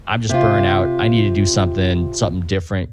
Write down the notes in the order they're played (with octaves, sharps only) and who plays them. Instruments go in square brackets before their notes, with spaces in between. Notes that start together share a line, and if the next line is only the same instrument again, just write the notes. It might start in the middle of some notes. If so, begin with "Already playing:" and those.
[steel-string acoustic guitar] C3 F4